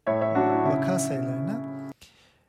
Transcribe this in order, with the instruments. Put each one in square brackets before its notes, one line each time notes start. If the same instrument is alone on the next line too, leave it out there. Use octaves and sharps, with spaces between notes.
[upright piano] A2 C#5 E5
C#5 E5
F#3 D4 F#4
E4
C#3 E4